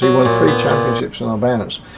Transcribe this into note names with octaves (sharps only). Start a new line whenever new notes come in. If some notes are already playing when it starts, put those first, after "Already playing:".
F#3
A#2
B3
A#2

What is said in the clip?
He won three championships in our bounce